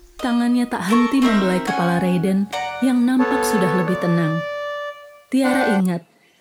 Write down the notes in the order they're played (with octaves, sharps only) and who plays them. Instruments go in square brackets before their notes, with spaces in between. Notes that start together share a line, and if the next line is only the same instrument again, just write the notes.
[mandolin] D#5
A4 A#4 C#6
C4 D#4 A#4 E5
C#4 F#5 G#5
D5 F#5 A#5
[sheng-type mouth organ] B3 A4 C#5 A5
D5
D4 C5 F#5 G5